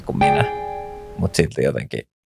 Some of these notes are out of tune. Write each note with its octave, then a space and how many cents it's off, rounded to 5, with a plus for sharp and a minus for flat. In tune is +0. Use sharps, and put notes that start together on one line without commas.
G#4 +0 D5 +0 G5 +0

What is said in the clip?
kuin minä, mutta silti jotenkin